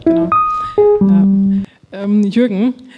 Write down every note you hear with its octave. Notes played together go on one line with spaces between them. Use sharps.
E4
D#6
G#4
G3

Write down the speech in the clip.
Genau. Ja. Ähm, Jürgen,